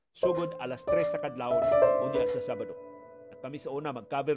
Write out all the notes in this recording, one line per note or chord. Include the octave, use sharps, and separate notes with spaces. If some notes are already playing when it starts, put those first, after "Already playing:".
C5
D5
E5
E5
D5
C5
B4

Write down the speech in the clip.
sugod alas 3 sa kadlawon unya sa Sabado. Kami sa una mag-cover